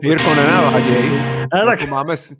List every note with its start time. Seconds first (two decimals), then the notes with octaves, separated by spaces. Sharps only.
0.20 C3 A#3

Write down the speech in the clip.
Jirko, nenaváděj. Ne, tak... Jako máme,